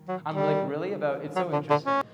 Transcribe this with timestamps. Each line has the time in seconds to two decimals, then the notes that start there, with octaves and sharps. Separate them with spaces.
0.08 F#3
0.34 G3
1.36 F#3
1.52 D3
1.70 D3
1.86 C#4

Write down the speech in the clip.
I'm like really about, it's so interesting.